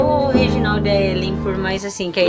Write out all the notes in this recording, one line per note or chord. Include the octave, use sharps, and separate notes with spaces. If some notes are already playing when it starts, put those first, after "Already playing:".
Already playing: G1 F2 C3 A#3 C5
D#2 D#3 G#3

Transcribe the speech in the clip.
o Reginaldo e a Ellen, por mais assim, que a é.